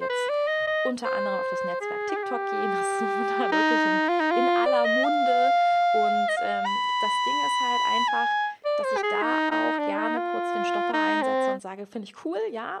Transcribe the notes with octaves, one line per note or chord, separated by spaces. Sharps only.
C5
B4
D5
D#5
D#5
C5
G#4
G4
G#4
G4
D#4
F4
D#4
F4
D5
D#5
F5
D#5
F5
B5
G#5
D5
C5
G4
G#4
D#4
D#4
D4
D#4
F4
D#4
C4